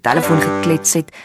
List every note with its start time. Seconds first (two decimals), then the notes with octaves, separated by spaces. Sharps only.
0.07 F#3
0.14 B3
0.21 G2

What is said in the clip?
telefoon geklets het,